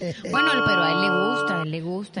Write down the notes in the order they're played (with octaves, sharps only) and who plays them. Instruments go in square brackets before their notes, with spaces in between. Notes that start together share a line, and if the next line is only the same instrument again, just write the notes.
[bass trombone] D3 [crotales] C#6 F6 F#7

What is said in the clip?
bueno, pero a él le gusta, a él le gusta.